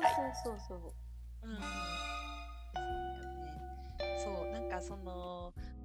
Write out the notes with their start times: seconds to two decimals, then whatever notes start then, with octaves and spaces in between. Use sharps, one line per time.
0.03 E5 F#5 A5 A#5 A6
1.62 D4 F5 D#6
2.76 F4 F#5
4.00 F4 D5 G5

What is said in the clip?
なそうそうそうそう。うん。そうだよね。そう、なんかその、